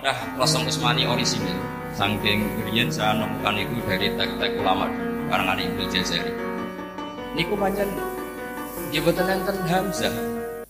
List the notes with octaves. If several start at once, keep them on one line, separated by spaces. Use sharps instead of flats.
F2
D#3
F2
D#3
F#3
F2
B3
B3
B3
F#3
F#3
B3
F#3
D#3
F2
F2
F#3
D3
F#3
A#3
F2
A#3
F2
A#3
A#3
D3
F2
A#3
F#3
F2
A#3
F#3
D4
D4
D4
B3
F3
D4
B3
F#4
D4
B3
D4
F3
F3
F#4
F#4
F#4
D#4
A#3
A#3
A#3